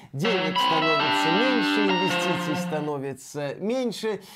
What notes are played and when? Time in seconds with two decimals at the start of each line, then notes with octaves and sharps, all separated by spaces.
0.25 F#3
0.56 C4 B5
0.82 E5
1.00 D4 G4
1.88 C2 A#5
2.10 F3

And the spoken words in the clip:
Денег становится меньше, инвестиций становится меньше.